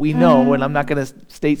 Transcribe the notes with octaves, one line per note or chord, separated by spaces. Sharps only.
B3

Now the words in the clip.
we know, and I'm not going to state